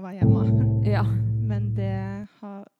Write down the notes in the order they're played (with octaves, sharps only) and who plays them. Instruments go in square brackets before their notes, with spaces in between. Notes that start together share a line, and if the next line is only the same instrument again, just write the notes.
[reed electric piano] C2 A2